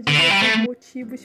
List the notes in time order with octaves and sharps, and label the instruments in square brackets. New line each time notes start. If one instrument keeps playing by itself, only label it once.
[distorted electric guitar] D3
E3
G3
A3